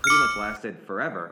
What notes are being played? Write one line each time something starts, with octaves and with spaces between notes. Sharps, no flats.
D6 F6 C#7